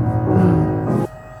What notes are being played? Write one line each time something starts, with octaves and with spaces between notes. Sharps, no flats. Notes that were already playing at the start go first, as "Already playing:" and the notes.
Already playing: G#1 G#2 F3
G#1 G#2 D#3 F#3
A#2 F3 G#3 D#4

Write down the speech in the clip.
Hmm.